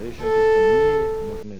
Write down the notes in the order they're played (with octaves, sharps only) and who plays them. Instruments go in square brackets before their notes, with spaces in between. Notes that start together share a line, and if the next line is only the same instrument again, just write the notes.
[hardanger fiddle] A4